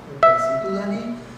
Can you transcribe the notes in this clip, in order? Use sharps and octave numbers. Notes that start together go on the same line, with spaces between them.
E5